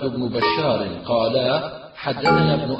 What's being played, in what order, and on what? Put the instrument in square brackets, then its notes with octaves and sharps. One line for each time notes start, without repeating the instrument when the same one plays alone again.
[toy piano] E4 G#4
[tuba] D#2 [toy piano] G#4 B4 G#5